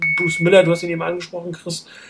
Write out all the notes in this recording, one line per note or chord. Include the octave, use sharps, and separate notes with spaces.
C#7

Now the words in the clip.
Bruce Miller, du hast ihn eben angesprochen, Chris,